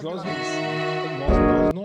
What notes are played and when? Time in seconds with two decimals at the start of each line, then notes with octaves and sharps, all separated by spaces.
0.22 D#3 F#4 E5
1.28 D3 F#3 G#3 A#3 A#4 C#5 D#5